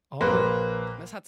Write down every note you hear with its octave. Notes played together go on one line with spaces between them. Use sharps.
A#1 A#3 B4 C6